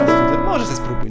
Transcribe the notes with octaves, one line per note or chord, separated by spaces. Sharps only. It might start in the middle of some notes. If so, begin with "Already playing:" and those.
Already playing: B2 F#3 C#4 D4
E4